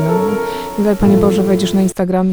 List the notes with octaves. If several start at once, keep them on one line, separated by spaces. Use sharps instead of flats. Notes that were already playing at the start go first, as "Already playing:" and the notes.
Already playing: F2 D3 A#4 C#5 E5
A4
A#4
A2 F3 A3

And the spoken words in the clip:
No, nie daj Panie Boże, wejdziesz na Instagram